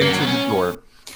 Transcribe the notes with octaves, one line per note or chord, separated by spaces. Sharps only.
A#3
D3
F#3
B3
C#4